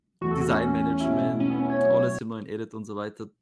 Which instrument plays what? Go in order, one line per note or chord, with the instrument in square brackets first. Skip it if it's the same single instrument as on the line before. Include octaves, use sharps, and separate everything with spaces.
[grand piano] E2 E3 A3 [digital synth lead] F#4
[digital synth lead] A4
F#4
C#4
[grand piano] B2 A3 E4
[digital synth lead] C#4
B3
C#4
C#5
[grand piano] B2 F#3 C#4 E4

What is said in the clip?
Designmanagement, alles im neuen Edit und so weiter.